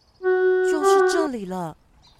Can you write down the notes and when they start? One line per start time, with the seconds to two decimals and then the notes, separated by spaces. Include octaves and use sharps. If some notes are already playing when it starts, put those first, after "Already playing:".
0.23 F#4
0.81 G4
1.00 F#4